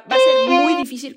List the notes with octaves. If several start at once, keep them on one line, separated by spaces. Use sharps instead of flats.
C5
F4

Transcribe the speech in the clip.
va a ser muy difícil